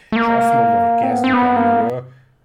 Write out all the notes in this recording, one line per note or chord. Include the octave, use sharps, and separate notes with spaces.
A3
A#3
C4
B3
C4
B3
A#3